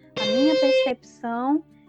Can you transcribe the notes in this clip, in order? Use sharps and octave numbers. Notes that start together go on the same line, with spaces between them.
C5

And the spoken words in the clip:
a minha percepção,